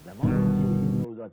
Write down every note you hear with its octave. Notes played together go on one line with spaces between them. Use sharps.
G1 G2 B2 D#3